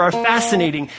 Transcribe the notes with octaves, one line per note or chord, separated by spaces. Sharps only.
A#3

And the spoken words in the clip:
are fascinating